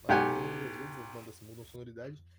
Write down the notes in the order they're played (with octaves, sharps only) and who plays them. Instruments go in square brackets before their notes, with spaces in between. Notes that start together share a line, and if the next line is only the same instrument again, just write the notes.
[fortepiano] B1 G4 F#5 G#5